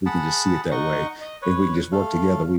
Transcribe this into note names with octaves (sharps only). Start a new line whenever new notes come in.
G#4 F#5 A5 B5
D#4 D#5 F#5 C#6
D#5
B4 C#5
A3 A4 F5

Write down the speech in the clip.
we can just see it that way, if we can just work together, we